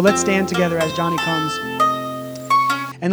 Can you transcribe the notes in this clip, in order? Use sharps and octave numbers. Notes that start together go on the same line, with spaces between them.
C4
A#3
C5
A4
D#5
C#6
C#4